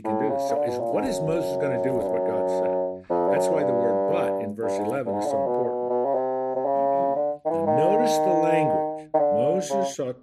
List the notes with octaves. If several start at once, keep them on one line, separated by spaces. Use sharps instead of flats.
A2
C#3
C#3
D3
B2
A#2
G#2
F#2
G2
F#2
F2
G2
F#2
G2
G2
G#2
G2
G#2
D3
C#3
B2
B2
B2
C#3
C3
C3
C#3
D3
D#3
E3
D#3
D#3
D3
C#3